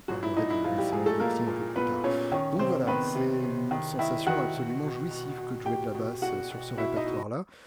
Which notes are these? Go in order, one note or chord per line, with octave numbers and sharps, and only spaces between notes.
A#2 F#3 F#4
E4
A#2 D#4
E4
A#2 F3 F4
G3 G4
A#2 G#3 G#4
A3 A4
A#2 A#3 A#4
A#2
A#2 B3 B4
A#2 C#4 C#5
D#3 C#4 C#5
C3 C4 C5
D#3 B3 B4
C3
C3
D#3
D#3 E4 E5
D#3 F#4 F#5
B2
B2
B2
B2
B2 G4 G5
B2
B2 F#4 F#5
B2
B2 E4 E5
D#4 D#5
B2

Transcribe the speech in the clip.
parlerai de mes séances de psy un peu plus tard. Donc voilà, c'est une sensation absolument jouissive que de jouer de la basse sur ce répertoire-là.